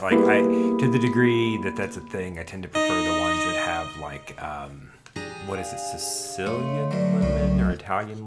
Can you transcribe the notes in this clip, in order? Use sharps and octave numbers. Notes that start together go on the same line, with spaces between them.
G3 A#3 B3 E4 G#4
D#4 D#5
D4 G4 G#4 A#5
F5 G#5
F5
A3 C#5 D#5 C6
G2 F#3 D5 E5
C2 F#2 A2